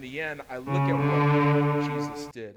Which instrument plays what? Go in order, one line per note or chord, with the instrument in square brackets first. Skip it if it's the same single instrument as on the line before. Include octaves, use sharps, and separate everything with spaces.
[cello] C#3
D3